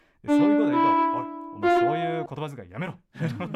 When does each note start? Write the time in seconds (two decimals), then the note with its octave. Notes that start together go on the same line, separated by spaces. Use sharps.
0.29 D4
0.73 E4
1.63 F4